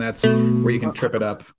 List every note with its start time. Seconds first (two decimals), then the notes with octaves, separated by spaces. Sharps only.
0.24 B2 A3